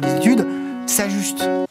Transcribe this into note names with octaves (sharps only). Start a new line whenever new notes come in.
F#3 D#4 F#4
C#4
B3
C#4
F#3 C#4 F#4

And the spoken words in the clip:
les études, s'ajustent.